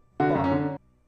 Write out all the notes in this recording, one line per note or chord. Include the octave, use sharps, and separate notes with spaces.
D3 F#4
F#2
C#4
D3